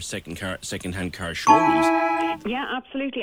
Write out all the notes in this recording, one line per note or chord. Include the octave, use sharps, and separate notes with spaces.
D#4 E4 G#5 A5 C#6